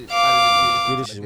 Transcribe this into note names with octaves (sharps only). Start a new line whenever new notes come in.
F5 D6